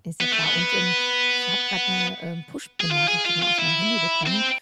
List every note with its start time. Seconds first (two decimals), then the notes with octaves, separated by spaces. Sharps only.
0.21 B3
0.32 A3
0.44 B3
2.80 G#4
2.91 F4
3.08 G#4
3.25 F4
3.42 F4
3.59 E4
4.27 C4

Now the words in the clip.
Ist ja klar. Und ähm, ich habe gerade eine ähm, Push-Benachrichtigung auf mein Handy bekommen